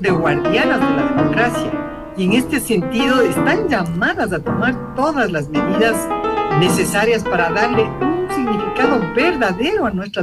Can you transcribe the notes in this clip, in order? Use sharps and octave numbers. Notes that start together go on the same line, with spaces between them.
D2 C3 F3 F#4
F4
D#4
C4
C#4
D4
D2 D3 F3 A#3 D#4
E4
D#4
D4
D#2 C#3 E3
C4
C#4
C4
E2 C#3 E3 D4
C#2 B2 G3 A#3
B1 B2 G3 A#3 D4
D4
D#4
E4
G#4
A4
G#4
G4
F2 C3 D#3 G3 A#3
B4
A#4
A4
G#4
C#2 C3 F3 G4
F#4
G4
G#4
A4
G#4
A4
G2 E3 A3 A#4
A#4
A4